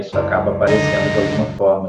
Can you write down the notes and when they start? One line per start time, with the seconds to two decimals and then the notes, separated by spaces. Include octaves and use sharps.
0.12 F#1 C#2 F#2
0.67 D3 D#4 G#5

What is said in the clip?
Isso acaba aparecendo de alguma forma.